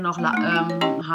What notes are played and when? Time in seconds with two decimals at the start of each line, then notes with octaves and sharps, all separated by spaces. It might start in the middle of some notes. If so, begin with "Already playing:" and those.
0.19 A#3
0.33 A3 D#4
0.52 F4 G#5
0.70 C#5
0.81 C#4 E4 G4 D#5 G5 C6